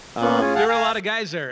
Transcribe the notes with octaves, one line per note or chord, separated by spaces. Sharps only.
A#3 B3 C#4 F4 F#6
C#4 F4 G#4 G#5
G#4 F5 F#5 A5
F5 G#5 A#5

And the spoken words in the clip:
There were a lot of guys there.